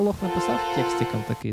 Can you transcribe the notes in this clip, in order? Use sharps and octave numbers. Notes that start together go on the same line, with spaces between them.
F4 A4 A#4 C5 F#5